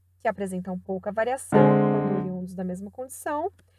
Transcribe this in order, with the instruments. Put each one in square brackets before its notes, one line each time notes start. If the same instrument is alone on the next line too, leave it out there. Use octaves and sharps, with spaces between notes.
[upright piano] D3 G#3 C4